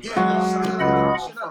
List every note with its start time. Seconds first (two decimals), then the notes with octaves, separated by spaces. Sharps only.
0.17 F#3 G#3 F#4
0.80 C#2 D#5 F#5 B5